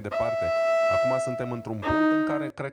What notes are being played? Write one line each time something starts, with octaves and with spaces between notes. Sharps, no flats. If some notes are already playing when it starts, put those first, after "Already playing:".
E5
D#4